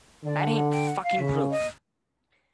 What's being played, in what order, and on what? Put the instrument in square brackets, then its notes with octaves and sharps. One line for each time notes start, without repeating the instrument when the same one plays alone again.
[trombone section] D3 [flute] D5
[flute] F#5
F#5
G5
F#5
F5
[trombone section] C#3 [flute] E5
[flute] D#5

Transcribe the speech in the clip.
that ain't fucking proof.